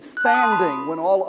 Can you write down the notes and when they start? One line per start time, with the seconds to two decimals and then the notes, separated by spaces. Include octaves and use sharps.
0.17 F#6
0.26 A5
0.34 D#6
0.43 C6
0.52 B5